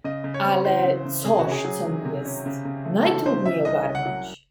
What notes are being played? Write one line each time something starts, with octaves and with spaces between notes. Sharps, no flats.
C#3 D#5
C#3
C#5
C4
E3 C5
C#3
C#3
C3 G#4
F#4
C#4
G#4
F#3
D#3
C3
C#4
C#3
C#3
A3
E3 A4
C#3 C5
C#3 E5
C2 D#5
C#4
F#5
F#3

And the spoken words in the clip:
Ale coś, co mi jest najtrudniej ogarnąć